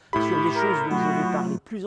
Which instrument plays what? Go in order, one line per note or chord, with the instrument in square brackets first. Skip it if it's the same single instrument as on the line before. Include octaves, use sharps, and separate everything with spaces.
[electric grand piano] A2 E4 B5 [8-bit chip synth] G4
[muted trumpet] A#4
[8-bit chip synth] F#3 A3 F4 [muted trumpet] F#4